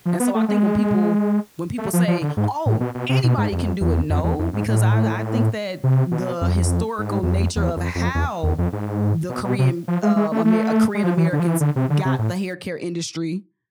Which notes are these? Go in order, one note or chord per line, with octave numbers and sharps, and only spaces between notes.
F3
B3
A3
G#3
A3
F3
F3
D3
G#2
A2
B2
B2
C3
B2
G#2
F2
E2
F2
E2
F2
G#2
A2
C3
B2
F2
G#2
E2
F2
E2
F2
F2
E2
E2
F2
G#2
B2
B2
C3
F3
G#3
G#3
A3
A3
G#3
F3
E3
D3
F3
E3
D3
C3
D3
C3
A2